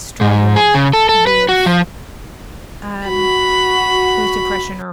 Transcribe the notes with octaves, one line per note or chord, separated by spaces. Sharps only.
G#2
G#4
C#3
A4
A4
B4
F#4
F3
F#4 B5